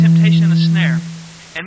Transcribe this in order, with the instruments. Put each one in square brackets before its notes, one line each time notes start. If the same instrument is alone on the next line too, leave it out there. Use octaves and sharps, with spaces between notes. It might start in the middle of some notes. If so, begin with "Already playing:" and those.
Already playing: [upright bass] E3